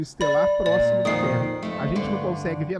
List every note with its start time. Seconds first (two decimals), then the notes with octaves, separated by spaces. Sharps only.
0.21 D5 B5
0.66 A#2 D5
1.05 F2 A#2 D#3 D#6 C7
1.63 F2 A3
1.95 G2 D3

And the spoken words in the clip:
estelar próximo da Terra. A gente não consegue ver